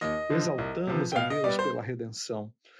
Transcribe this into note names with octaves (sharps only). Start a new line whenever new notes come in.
D#2 D#5
D3 F3
C2
C3 F3 B3
G5
B2 F5
D#5
G3 B3 D5
C5